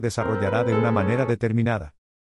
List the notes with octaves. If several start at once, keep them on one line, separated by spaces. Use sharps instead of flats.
C4 A#4
C4 B4
G#3 A4
C#4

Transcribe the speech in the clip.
desarrollará de una manera determinada.